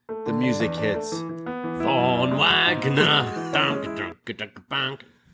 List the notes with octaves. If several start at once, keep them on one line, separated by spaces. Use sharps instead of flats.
A3
D3
D4
E2
D4
A3
E3
E3
B3
E3
E4
F#2
D4
G#3
F#4
G#2
B3
G#3
F#4
E3
C#4
G#3
E4